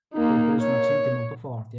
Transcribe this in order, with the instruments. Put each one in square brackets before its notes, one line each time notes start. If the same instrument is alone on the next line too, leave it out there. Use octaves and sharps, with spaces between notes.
[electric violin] A#3 D#4
C#5